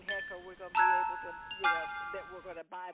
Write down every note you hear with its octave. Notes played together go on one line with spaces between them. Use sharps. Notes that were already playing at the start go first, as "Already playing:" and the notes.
A6 G7
A5 A#5 E6 F#6 G#6
F7
G#5 D6 F6 G6 C7